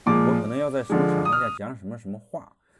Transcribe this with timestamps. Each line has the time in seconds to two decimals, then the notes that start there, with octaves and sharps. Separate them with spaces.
0.06 A#2 F3 G#3 D6
0.90 D3 F3 G#3
1.25 D#6
1.32 F6